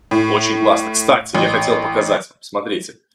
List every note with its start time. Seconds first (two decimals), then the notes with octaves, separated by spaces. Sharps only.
0.11 A2
1.35 A1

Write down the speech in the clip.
очень классно. Кстати, я хотел показать вам, смотрите,